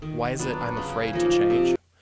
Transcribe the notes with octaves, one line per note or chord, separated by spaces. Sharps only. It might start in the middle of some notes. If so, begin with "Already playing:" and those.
D#3
F#3 B3 D4
C#3
F3 A#3 D#4
C3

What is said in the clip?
Why is it I'm afraid to change?